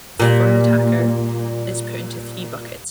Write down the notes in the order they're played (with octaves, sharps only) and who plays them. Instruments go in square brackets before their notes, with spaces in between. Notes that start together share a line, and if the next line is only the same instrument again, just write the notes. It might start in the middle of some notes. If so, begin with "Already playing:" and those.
[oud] A#2 G3